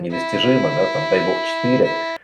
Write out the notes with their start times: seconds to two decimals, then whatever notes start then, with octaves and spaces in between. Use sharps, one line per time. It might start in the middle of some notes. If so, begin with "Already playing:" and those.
0.11 E4
1.84 E4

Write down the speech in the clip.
недостижимо, да, там дай бог 4%.